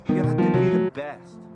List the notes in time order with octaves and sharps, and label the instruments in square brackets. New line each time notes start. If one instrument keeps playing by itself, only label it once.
[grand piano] D#3 [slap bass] G3 B3
[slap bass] B2
[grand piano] F3 [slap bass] G3
[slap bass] B3
[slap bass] C3 [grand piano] F#3
[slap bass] F3 A3